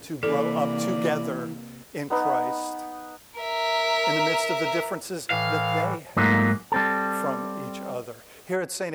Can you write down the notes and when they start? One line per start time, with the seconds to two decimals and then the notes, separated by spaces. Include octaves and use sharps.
0.23 C3 E3 A#3 A4 D5
2.10 B3 D#4 B4
3.39 A#4 E5
5.30 A2 E3 F5
6.17 G#2 F#3 A3 A#3 D#4 F4
6.72 G3 C4 A4